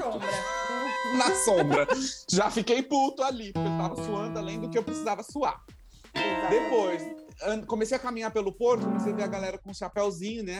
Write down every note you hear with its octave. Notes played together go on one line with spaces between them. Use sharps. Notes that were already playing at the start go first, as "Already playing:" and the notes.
C5 B5
E3
E3
D#4
D#4 E4 C5 F5 A5 A#5
C3 F#3 G3 A3